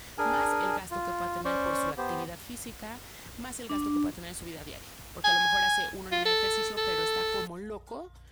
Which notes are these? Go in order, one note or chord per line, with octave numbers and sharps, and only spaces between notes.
D4 G#4 A#4 G#5
F4
C#4 C5 D5 C#6
B3 G4 C5
D4
G#5
F4
A4
A4